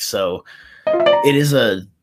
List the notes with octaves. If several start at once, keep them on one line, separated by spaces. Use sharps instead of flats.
D#5
F4
E5
D5
A#5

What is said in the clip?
So it is a